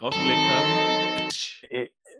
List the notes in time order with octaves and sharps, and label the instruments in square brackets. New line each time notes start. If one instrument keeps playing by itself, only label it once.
[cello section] D#3 F#3 C4 D#4 [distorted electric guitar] A4